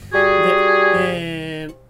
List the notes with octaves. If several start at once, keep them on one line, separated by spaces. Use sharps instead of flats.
G3 F#4 G#4